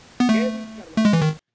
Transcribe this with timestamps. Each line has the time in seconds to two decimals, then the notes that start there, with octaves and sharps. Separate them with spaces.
0.20 B3
0.29 A3
0.97 A3
1.05 G#3
1.13 E3
1.22 D#3